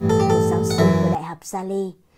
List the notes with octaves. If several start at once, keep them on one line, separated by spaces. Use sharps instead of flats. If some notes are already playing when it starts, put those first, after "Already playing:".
Already playing: A1 G2 E3
A4
G4
A4
F#5
F#2 E3 E5